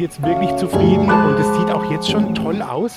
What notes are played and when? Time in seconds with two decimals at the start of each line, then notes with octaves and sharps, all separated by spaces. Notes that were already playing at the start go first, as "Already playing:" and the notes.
0.23 D2 C#4 F5
0.73 D2 G2 G#4
1.08 F3 G#3 A5 B5 D6 F#6
2.08 A1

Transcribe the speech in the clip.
jetzt wirklich zufrieden und es sieht auch jetzt schon toll aus,